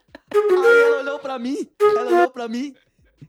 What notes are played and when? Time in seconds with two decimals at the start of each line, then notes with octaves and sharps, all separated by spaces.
0.34 G#4
0.49 F#4
0.63 A#4
1.80 G#4
2.09 F4